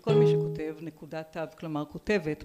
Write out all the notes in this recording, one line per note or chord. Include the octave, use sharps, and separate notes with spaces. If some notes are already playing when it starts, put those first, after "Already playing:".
D#3 G#4